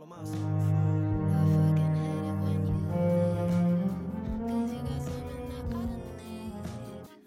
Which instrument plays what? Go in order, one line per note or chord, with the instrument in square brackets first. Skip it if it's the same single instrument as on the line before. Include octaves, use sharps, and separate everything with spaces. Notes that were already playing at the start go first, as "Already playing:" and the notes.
[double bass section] G#2 D#3
G2
G2
G#2 F3
F3
E2 C3 G3
A3
A#3
E2 C#3 B3
F2 C3 A#3
A3
F2 C3 G#3